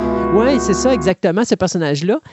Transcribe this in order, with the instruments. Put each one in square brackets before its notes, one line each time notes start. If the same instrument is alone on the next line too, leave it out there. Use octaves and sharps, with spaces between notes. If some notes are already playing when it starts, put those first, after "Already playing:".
Already playing: [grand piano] C#2 B2 B3 E4 G#4
F#4
F#4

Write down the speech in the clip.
Oui, c'est ça, exactement, ce personnage-là.